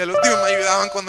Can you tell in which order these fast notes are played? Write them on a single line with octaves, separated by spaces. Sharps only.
D5 E6 F5